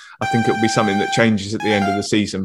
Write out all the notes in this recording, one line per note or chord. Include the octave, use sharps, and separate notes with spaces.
G5
G#5
G5
F5